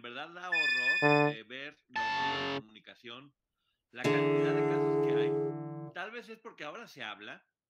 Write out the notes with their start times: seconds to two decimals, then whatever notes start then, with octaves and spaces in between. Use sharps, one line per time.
0.52 A6 D#7
1.02 D3
1.96 C#3 A5
4.04 D3 E3 G#4